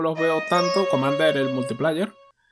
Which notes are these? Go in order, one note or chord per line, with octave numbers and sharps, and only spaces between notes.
D#5
C#5